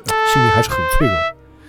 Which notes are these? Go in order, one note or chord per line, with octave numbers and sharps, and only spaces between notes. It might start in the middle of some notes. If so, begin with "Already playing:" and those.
A4
C5
E5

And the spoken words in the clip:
心里还是很脆弱的。